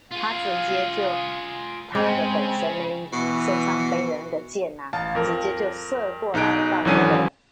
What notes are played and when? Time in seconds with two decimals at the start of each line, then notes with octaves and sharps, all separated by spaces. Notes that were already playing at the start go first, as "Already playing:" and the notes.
0.11 F4 G#4 F5
1.95 C#3 G#3 C4
3.13 B2 E3
4.93 A1 F5 A5
5.15 F2 A#4
6.34 B1 D#4 G#4 F#6 D7
6.85 G#1 D3 E3 F#3 C#4 D#7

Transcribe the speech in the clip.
他直接就他的本身呢。身上背的那个剑呐，直接就射过来到这个